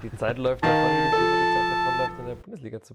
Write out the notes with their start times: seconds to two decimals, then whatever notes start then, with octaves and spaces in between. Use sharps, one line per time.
0.63 D#3 F5 A5
1.12 F3 A4